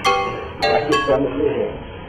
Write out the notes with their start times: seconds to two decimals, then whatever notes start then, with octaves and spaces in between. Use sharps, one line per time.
0.05 G4 B4 G5 C#6 D6 C7
0.62 A4 D5 F5 G5
0.92 C#6 G#6 E7 G7